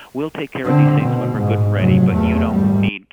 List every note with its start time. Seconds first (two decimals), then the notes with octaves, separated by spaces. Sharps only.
0.65 D3 C4
1.01 B2
1.36 G#2
1.79 F1 F#3
2.12 E2 A3
2.54 G#1 G3